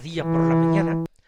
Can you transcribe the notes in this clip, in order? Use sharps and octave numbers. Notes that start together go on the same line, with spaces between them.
E3